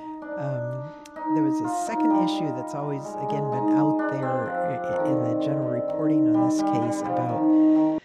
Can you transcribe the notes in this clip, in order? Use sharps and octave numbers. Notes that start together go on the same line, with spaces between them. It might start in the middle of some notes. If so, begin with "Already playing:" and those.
Already playing: D#4
D4
D#4
F4
D#4
G3
G#3
G#3
D#4
D4
C4
F3
D#3
D3
D#3
D3
D3
D#3
G3
G3
G3
F3
D#3
D#3